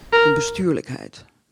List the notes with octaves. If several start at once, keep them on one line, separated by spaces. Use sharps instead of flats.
A#4